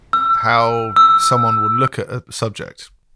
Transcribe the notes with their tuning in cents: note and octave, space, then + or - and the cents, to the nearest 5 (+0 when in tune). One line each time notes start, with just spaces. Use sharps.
E6 +30
E6 +5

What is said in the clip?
how someone would look at a subject.